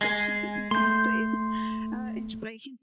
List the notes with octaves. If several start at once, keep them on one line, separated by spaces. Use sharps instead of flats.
G#3 G#4
A3 C6 G6